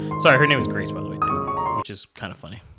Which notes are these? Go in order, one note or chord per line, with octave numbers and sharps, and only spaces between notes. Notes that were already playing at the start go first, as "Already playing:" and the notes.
Already playing: G#2 D#3
C6
C6
G#2 D#3
D#6
F#2 C#3 C#6
C#6
A#5
C6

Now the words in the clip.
Sorry, her name is Grace, by the way, too, which is kind of funny.